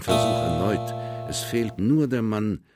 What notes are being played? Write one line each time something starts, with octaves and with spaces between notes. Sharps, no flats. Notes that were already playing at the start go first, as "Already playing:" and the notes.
A#2 A3 D#6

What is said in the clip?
Versuch erneut, es fehlt nur der Mann,